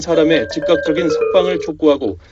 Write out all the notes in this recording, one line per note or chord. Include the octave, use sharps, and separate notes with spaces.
D5
C#5
D#5
D5
C#5
C5
B4
A#4
A4
G#4